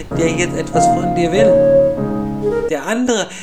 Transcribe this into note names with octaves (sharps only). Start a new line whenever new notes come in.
C#3 F3 A#3 D#4
C#3 F3 A#3 D#4 F5
C#3 F3 A#3 D#4 C#5
C#3 G#3 D#4
G#4
A#4